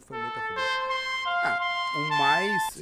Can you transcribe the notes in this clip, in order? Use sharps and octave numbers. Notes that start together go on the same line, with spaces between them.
A4
C5
C6
F5
C6
A5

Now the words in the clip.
foi muito a fuder. Ah, o mais.